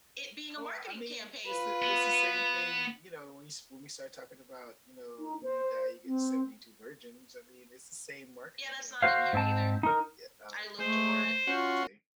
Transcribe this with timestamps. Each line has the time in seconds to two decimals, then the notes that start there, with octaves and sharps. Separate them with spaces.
1.47 F4 B4
1.82 B3
5.19 D#4
5.43 C5
6.06 C4
9.02 F#4 C5 F5
9.33 G#2 C4 A5
9.83 D#4 A#4
10.79 G#3 A3 C5
11.47 C#4 F4 F#4 C6